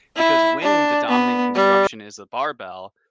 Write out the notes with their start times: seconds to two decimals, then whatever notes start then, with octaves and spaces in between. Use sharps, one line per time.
0.17 E4
0.63 D4
1.09 B3
1.55 G3